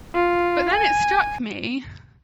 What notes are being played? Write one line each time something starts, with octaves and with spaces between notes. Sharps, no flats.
F4
G#5